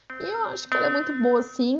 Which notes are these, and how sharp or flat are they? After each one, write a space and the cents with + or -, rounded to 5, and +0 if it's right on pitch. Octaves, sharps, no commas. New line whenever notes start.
C4 -20
C4 -45